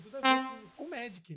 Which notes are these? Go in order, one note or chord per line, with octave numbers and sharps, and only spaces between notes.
C4